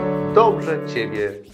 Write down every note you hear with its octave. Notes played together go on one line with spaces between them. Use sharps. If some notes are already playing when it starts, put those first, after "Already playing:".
Already playing: D3 F#3 A3 A4 C#5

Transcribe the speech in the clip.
dobrze Ciebie